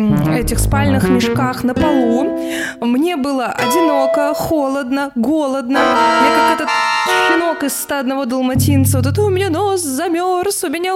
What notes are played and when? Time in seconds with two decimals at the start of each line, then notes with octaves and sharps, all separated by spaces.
0.09 D3
0.23 D#3
0.41 D1
0.54 G#1
0.72 G#2
0.84 G2
1.03 F#3
1.23 A#3
1.35 B2
1.76 C4 E4
3.59 B4 E5
5.75 B3 C#4 E4 C5 G5 B5
5.94 A#3 E4 A#4 B5 F6 G6
6.67 A5 A#5 C6 D6 E6 F6
7.07 F#4 A#4 D#5
8.55 G2 C#3 A#3 C4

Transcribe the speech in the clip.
этих спальных мешках на полу. Мне было одиноко, холодно, голодно. Я как этот щенок из стадного далматинца, вот это у меня нос замерз, у меня